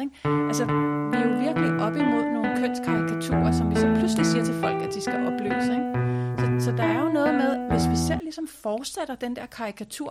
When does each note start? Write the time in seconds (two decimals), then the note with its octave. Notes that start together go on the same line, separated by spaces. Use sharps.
0.25 D3
0.69 D3
1.13 B3
1.56 E3
2.00 D4
2.44 B3
2.87 E3
3.32 E2
3.75 A3
4.19 E3
4.63 G4
5.07 B3
5.50 B3
5.94 B2
6.38 B2
6.82 E4
7.26 B3
7.70 E2